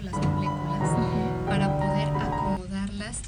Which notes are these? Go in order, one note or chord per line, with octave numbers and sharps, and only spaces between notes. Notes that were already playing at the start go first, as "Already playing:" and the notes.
G1 G2 D3 B5
B5
E2 B2 F#3 A#5
D2 D3 G3 G5
A#5
E1 D2 D3 B5
A#5